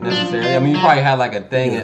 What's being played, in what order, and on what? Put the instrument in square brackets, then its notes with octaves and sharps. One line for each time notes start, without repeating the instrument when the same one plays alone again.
[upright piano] F#3
[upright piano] F3 [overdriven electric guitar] D4
[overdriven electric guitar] F4
F#3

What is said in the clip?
Necessarily. I mean, you probably had like a thing, Yeah.